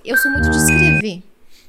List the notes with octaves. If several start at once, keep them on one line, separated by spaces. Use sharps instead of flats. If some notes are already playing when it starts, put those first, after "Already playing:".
G6
D#2
D#7